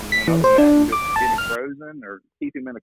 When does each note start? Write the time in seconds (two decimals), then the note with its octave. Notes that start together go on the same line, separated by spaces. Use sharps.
0.12 B6
0.28 E3
0.44 C5
0.58 D4
0.92 D6
1.16 A5
1.38 F6